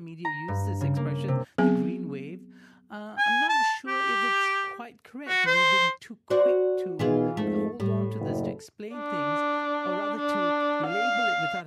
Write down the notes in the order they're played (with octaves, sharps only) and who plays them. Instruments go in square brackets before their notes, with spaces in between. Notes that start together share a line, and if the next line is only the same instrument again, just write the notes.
[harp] A#5
G2
C#3
A#3
C3
[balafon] F#3 B3 C4 G#4 G#5
[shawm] G#5
A5
G4
F#4
C5
[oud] F#4 C5 D5
[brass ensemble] B2 D#3 [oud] E3 F4 G#4
[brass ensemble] G#1 F2 G#2 [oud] A3
[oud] A2 [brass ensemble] G3
[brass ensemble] F#1
[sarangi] D4
D4
F5